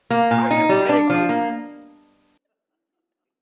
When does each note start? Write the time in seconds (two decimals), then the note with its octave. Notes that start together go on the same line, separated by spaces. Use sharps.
0.10 A#3
0.31 A#2
0.51 D#4
0.69 G3
0.89 D4
1.10 F3
1.29 A#3